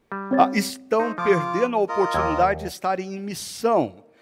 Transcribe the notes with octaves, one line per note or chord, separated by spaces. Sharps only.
G3
C4 C#5 A6
A3 D#4 C5
F3 F4 D6
F4 A#4 D#5
D#2 D6 E6 G#6